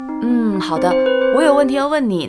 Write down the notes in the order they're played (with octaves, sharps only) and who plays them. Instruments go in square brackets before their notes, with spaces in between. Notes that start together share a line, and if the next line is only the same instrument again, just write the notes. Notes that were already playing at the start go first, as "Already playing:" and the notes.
Already playing: [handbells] C4
D#4
D#4
D#4
C4 C5
C5
C4
B4
C4 C5
G4
G4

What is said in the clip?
嗯，好的。我有问题要问你。